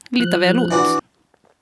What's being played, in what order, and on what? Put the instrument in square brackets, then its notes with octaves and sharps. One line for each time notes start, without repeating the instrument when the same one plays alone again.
[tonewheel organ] F3 F#6
[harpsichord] E3 D4 F#4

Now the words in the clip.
líta vel út.